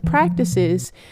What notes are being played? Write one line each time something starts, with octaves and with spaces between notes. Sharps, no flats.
E3
F3
F3
B2